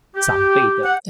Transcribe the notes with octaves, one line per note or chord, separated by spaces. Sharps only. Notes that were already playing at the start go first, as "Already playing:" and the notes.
G4
F#5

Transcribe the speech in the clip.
长辈的